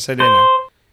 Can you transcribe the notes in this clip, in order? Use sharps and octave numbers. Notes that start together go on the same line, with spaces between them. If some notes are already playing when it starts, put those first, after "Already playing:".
C5